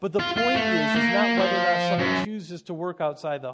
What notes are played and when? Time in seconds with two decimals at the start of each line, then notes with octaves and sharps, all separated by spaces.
0.19 F4
0.37 F4
0.56 A3
0.95 A#3
1.37 F3
1.98 F#2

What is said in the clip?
But the point is, is not whether or not someone chooses to work outside the